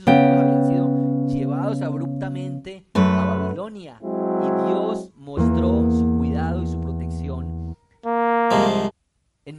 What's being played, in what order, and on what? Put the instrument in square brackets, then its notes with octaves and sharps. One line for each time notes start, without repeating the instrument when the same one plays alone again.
[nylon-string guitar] C#3 B3 G5
[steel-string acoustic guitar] F#2 A3 B4
[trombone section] F#3 G#3 C4 E4
[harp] E2 A#3
[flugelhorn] A#3
[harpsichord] C2 G#2 F3